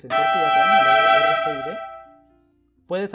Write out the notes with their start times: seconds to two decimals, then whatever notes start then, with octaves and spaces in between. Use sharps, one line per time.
0.10 E5 G5